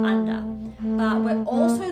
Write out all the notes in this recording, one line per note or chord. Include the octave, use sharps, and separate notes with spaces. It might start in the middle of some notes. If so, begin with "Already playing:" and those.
Already playing: A3
A3
A#3